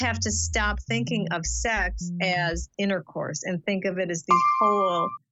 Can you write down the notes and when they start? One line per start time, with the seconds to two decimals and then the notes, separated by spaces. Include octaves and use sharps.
0.01 F#2
0.31 E2
0.52 B1
0.88 C3
1.08 E3
1.45 A#1
1.76 G#1
2.01 F3
2.36 D#3
2.53 B1
4.31 C6 D6